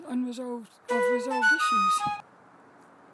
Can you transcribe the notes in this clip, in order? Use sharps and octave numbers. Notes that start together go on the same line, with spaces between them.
B4
A5
F#6
D#6
G#5